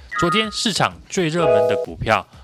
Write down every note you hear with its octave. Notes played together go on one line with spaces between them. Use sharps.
D#6 F6 G#6 A#6 B6
G#4 A#4 B4 D#5 E5 G#5